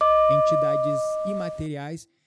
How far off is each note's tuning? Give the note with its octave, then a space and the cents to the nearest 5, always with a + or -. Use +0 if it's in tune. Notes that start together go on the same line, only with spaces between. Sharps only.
D#5 +0 D6 +5